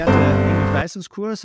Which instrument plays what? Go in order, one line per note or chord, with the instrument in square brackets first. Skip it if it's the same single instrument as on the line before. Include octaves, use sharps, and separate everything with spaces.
[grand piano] G1 G2 D3 G3 C4 C5